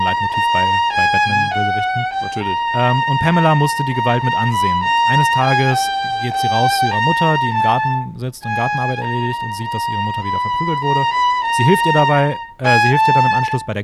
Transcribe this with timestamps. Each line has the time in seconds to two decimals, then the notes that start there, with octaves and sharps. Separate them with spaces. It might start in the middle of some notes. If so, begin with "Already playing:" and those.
Already playing: A#5
0.33 A#5
0.93 G#5
1.54 F#5
2.13 G5
2.43 A#5
3.33 A#5
3.94 A#5
4.24 A#5
4.54 B5
4.84 A#5
5.44 G#5
5.74 G5
6.34 G5
6.94 A#5
7.54 A5
8.44 G#5
9.04 A#5
9.64 A#5
10.24 B5
10.84 A#5
11.14 B5
11.44 A#5
12.64 G#5
12.94 A5